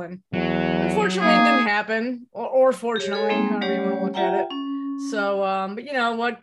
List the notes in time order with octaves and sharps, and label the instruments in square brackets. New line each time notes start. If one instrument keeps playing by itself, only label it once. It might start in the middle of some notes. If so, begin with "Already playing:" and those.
[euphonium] E2 [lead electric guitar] F#3
[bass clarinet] A#3 [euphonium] D#4 [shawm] G#4
[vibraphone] G4 G#4 C#5
G#4 A4 C#5 G#5
G3 G#3 A#3 C4 D#4 G#4
F#3 G3 A3 C#4 G4 C#5
F4 G4 E5 F#5 G5 A#5
C#4